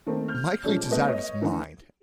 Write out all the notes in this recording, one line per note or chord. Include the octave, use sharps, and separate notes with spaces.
D#3 A3 A#3 C4
F6 G6
A#2 F3 G3 G#3 C#4 D4
G3 A3 B3 G#4 B4 D#5
C#5 D#5
D3 E3 A3 D#4